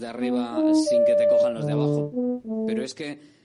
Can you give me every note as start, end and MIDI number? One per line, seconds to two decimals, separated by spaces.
0.17 0.41 59
0.52 0.80 63
0.87 1.49 74
1.59 2.02 50
2.13 2.34 59
2.46 2.80 57